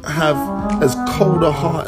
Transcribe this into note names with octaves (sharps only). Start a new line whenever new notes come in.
E4
C#4
G3
G#3
B3
B3
D#3
A4
C#3